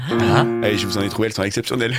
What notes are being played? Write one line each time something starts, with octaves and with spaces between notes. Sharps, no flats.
A#2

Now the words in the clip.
Ah. Allez, je vous en ai trouvé, elles sont exceptionnelles.